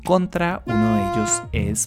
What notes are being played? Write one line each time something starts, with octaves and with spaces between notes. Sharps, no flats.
F4
E2 C3 E3